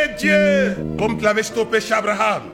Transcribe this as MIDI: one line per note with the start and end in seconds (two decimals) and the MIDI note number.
0.23 0.72 55
0.77 1.24 39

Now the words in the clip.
Dieu, comme tu l'avais stoppé chez Abraham.